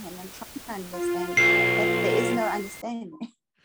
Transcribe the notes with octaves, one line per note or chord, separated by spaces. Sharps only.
F4
B1 C7